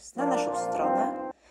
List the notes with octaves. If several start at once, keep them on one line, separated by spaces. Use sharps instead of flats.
F3 A#3 D4
A#2 F3 C4 F4
G2 F3 C4 D#4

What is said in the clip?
Zna naszą stronę